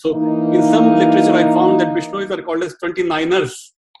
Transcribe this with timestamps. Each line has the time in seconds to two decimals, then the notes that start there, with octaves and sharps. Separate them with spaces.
0.11 E3 A#3 D#4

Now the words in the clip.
So in some literature i found that Bishnois are called as 29ers